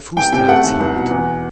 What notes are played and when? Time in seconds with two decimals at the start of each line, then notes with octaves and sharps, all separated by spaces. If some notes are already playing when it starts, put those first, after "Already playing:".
0.17 C2 G5
0.32 C3 G5
0.48 A3 F#5
0.64 D#2
0.80 C2
0.95 B2
1.11 E2